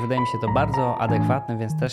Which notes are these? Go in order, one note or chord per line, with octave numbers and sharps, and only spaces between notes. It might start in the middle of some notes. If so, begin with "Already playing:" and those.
Already playing: B5
B5
B1 A2 F#3 A#5
A#5
A5
A2 E3 A3 D4 G#5
D#3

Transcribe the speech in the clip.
Wydaje mi się to bardzo adekwatne, więc też